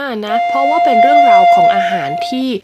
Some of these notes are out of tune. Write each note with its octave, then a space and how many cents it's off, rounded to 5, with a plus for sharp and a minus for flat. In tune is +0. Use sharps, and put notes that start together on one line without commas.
F5 -5